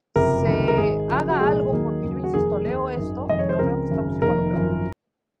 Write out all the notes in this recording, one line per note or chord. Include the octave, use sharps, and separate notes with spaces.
F#1 F2 C3 F3 A#4
C#2 C3 D#3 F#3
A#4
G#1 G#2 D#3 G#4
F#1 F#2 F3
F#4
C2 A#2 F3 G#3 G#4
D#2 D#3 F#3 A#3
D#2 C#3 F#3
F#4
F1 F2 D#3 A#3 G#4
D#2 D#3 A#3
G#1 F#2 D#3
F2 C3 D#3 G#3 D#5
C#5
C5
C#2 C#3 F3 C4 A#4
G#1 F#2 C#3
F1 F2 D#3 A#3 A#4
G#1 F#2 F3